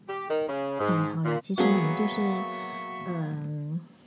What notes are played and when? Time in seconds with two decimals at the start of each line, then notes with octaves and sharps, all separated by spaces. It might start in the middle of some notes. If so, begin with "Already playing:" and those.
0.07 G4
0.29 D#3
0.47 C#3
0.79 G#2
1.24 A#2
1.58 F#3 A#3 B3 F#4 G#4 E5 C#6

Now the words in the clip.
哎，好了，其实我们就是，嗯、